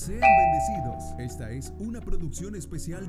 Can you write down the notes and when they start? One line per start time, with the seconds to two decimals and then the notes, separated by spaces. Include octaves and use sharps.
0.22 E5 G5 D#7 E7